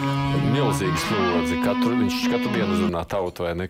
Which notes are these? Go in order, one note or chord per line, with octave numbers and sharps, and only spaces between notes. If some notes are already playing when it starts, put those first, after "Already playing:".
Already playing: C#3
D#3
E3
G#3
A#3
B3
B3
G#3
F#3
G#3